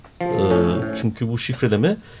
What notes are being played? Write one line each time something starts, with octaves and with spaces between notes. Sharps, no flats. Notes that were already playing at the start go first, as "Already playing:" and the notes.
F3
A2 C#4
A2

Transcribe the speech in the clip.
E, çünkü bu şifreleme